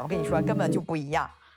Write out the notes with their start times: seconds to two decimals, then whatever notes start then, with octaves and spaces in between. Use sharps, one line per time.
0.10 G#4 E5 C#6
0.25 C#3 E3 F#3 G3 D4 D#4
0.47 D5
0.64 A#3 C#4 D#4 E4 A4 B4